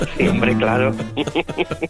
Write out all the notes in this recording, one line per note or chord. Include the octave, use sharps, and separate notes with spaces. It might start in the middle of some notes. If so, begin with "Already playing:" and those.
F#2
G3
G#2
B2
A2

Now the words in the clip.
sí, hombre, claro.